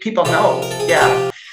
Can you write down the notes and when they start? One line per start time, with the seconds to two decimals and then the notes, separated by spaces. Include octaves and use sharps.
0.25 C3 F3 G4 A4
0.62 A#4
0.71 A4
0.80 G#4
0.89 G4 A4
0.96 F#4
1.01 C3 F3 F4 G4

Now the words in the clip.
people know yeah